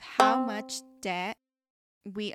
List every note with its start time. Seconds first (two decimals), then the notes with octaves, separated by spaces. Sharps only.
0.20 C4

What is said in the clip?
how much debt we